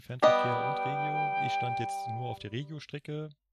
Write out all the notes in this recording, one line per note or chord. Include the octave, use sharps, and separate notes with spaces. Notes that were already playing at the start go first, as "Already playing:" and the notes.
G3 B3 D#5 G5